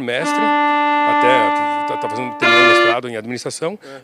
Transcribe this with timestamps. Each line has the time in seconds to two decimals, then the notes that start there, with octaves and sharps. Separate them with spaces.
0.21 D4
2.41 F4 D5